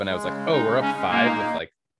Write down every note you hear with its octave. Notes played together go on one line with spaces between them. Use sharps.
G#3
C#3
G#3
G#3 D#4
C#3
G#3 C#4
G#3
A#2 A#3
D#4
A#2